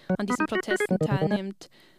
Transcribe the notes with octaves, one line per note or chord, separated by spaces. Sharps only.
F#3
B3
D#4
F#4
F#4
G#4
F#3
D#3
C#3
D#3
G#3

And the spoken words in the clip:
an diesen Protesten teilnimmt,